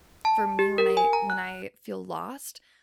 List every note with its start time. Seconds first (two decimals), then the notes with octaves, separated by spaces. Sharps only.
0.25 A5
0.59 G4
0.78 A#4
0.97 G#5
1.13 A#5
1.30 F#6